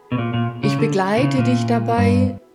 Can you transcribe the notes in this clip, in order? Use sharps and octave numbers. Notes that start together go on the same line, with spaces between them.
B2
A#2
A#2
C#3
D3
B2
C#3
A#2
G2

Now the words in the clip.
Ich begleite dich dabei